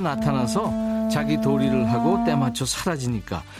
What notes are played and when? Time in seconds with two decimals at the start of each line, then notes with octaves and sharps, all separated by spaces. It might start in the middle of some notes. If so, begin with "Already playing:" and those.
0.09 A3
1.16 A3
1.87 A#3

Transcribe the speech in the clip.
나타나서 자기 도리를 하고 때 맞춰 사라지니까